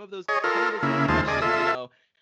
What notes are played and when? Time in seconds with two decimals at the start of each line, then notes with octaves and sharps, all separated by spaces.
0.29 G#4 C#5 D#5
0.44 F4 A4 A#4
0.83 C#3 A#3 E4
1.08 D#2 G#3 F4 C5 A5
1.28 G#4 D5 D#5
1.42 F4 A4 E5